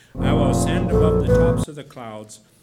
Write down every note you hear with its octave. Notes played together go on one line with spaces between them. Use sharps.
F1 A#2
A#1 F#2 A4
A1 B2 B4